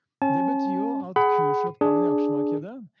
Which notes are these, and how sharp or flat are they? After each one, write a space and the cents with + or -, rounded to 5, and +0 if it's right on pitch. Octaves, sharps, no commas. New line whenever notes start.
C#4 -25 A5 -35
G#4 +10 F#5 +25 B5 +20
D4 +0 G#4 +5